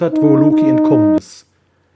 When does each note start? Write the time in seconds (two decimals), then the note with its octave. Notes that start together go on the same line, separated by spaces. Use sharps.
0.12 D#4
0.51 D#4